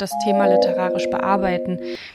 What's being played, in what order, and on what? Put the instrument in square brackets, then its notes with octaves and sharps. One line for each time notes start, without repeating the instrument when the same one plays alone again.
[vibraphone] G#3 F5 G#5
D5 F5
C4 D#4
B4 D5
B3 C5 D#5
F4
B3
F4
B3
F4